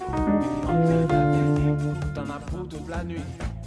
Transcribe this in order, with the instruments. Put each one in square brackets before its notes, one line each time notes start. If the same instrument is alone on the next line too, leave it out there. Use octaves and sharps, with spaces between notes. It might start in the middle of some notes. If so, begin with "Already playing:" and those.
Already playing: [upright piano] F#4
D#4
[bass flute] G#3 [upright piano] D4
[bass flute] E3 [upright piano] F4
[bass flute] D3 [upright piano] F4